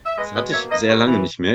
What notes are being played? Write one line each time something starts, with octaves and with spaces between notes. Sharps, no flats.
E5
G#3 B4 D#5
B2 B4 D#5
A#3 C#5 E5
A#3 B4 D#5
G2 A#4 C#5
E3